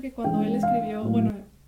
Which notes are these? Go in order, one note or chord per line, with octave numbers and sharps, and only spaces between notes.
E3 G#3 C#4 G5
F5
A2 F#3 A#3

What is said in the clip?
que cuando él escribió, bueno,